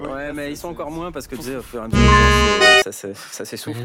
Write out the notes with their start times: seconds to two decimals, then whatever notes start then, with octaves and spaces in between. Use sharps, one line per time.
1.93 C2 G#3 A#3
2.08 C6 G#6 A6
2.61 G4 D#5 F#5 A#6